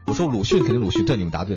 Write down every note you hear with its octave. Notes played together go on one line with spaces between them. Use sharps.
C#4
F#4
E4
F#4
E4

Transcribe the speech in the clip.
我说鲁迅肯定鲁迅，对，你们答对。